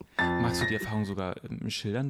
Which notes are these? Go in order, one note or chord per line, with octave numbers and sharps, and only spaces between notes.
F2 A6
A#6